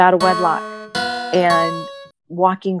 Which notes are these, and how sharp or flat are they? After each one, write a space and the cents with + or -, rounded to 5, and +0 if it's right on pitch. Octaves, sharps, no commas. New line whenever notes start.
A3 -45 D#5 +25 C#6 -5
B3 -35 F4 +0 B4 +0
C#5 +0 C#6 +0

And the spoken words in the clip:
out of wedlock, and walking